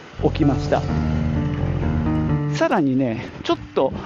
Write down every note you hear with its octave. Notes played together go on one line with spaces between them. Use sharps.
F1
D3
F1
D#2
F1
D3
F1
D#2
G#1 D#3
D3